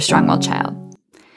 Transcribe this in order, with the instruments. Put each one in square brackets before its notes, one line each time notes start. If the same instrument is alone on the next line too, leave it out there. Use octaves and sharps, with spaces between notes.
[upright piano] C#3 F#3 C#4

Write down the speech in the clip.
strong willed child.